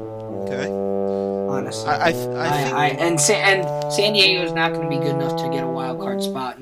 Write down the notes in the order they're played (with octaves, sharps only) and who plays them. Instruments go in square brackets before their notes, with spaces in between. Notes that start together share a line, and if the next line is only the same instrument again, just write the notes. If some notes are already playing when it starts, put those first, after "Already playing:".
Already playing: [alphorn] A2
G2
A2
B2
C3
D3
E3
G3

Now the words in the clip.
Okay, Honestly, I I, th- I I, think I, and San, and San Diego's not going to be good enough to get a wild card spot.